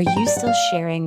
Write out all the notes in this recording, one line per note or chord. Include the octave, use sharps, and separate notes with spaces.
G5
A#5
D5
F#5
F5